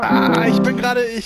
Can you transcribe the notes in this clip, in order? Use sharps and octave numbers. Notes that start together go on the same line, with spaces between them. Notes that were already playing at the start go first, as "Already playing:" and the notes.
Already playing: F5
G3 C4
E3
G3 C4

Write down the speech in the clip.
Ah, ich bin gerade. Ich.